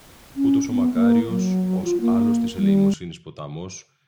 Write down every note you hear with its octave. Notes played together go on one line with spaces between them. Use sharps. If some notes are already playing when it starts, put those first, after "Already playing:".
C#4
B3
A#3
F#3
F4
A#3
G3